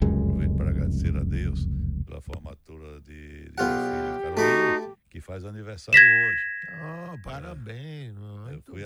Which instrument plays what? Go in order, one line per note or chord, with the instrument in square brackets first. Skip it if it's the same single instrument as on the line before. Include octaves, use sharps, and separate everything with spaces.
[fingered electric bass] F1 C#2 F#2 G#3
[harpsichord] B1 F4 F#5 [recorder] G4
[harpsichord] A3 B5 D6 [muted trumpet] D#4 [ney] F#4
[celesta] G#6 A#6 B6 E7